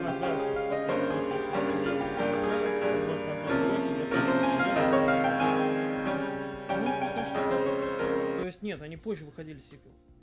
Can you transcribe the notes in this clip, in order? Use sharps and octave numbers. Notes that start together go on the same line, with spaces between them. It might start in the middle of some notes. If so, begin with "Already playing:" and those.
Already playing: C#3 G#3 C#4 F4 C5
G4
C#3 G#3 C#4 G4
G#4
F5
D#5
G2 G3 A#3 C#4 C5
G#4
G4
G2 G3 A#3 C#4 G4
G#4
F4
G4
G2 G3 A#3 G4
G#4
G#4
A#4
G#4
G2 G3 A#3 G#4
C3 F3 A#3 C#4
C3 F3 A#3 C#4 A#4
C5
G#5
F5
F2 D#3 G#3 C4 D#5
C#5
F5
G5
F2 D#3 G#3 C4 G#5
C#3 G3 C#4
C#3 G3 C#4 G5
G#5
G5
G5
F2 C#3 G#3 C#4 D#5
C5
C#5
C5
F2 C#3 G#3 C#4 A#4